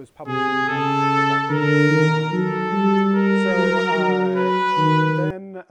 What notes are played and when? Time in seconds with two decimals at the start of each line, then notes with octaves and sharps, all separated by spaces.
0.27 C3 G#4
0.69 C#3 A4
1.50 D3 A#4
1.90 D#3
2.32 F#3 A4
2.72 G3
3.14 A#4
3.55 F#3
3.95 F#3
4.36 B4
4.77 D#3